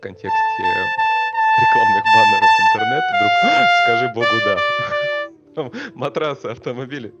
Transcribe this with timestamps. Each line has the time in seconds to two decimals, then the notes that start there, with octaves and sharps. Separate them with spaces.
0.27 A5
0.62 A5
0.98 A5
1.34 A5
2.06 A5
2.42 A5
2.77 F#5
3.12 F5
4.20 D5
4.56 D5
4.91 D5